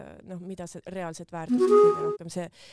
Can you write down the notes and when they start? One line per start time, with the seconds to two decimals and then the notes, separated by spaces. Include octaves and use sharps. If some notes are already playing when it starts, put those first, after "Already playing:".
1.49 B3
1.59 F#4
1.69 G#4